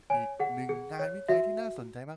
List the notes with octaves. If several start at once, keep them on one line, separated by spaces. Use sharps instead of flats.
C#5 G#5
G#4 F#5
G#4
C#5
F#4 E5